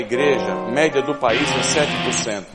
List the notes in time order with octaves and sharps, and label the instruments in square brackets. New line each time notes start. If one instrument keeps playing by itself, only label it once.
[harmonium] D#3 F#3 C5
C#4 D5
[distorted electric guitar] E2 F3 [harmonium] C3 C#4
[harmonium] F4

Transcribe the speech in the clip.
igreja, média do país é 7%,